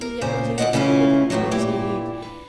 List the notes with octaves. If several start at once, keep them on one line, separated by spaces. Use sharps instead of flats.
A#4
A#2 C#3 C5 G#5 A#5
D2 B2 B3 D4 D#5 F#5
C#3 E3 C#4 E4 F4
E2 A2 C#3 E3 F#3
A#2 E3 E4 G4